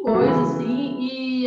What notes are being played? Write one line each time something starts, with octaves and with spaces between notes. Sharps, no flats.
A3
F#3
C#3
E3